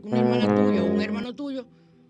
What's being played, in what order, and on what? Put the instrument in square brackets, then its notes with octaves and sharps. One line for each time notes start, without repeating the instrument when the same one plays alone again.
[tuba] B2 [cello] A3
[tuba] G#2 [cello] G#3
[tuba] F#2